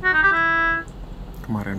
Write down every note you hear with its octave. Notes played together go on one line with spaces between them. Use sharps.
F#4
D#4
G4
E4